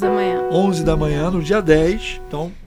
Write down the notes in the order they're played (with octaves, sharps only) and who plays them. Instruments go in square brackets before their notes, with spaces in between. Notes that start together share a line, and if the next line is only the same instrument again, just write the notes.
[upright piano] F#4 B4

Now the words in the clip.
da manhã. 11 da manhã, no dia 10. Então,